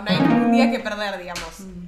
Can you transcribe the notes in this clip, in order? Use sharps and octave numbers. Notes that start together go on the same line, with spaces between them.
F#3
D#3
C#4
D#4
A#3